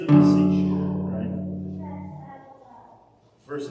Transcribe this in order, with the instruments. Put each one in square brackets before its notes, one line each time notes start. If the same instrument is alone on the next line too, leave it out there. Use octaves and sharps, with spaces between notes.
[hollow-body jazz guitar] F#2 D3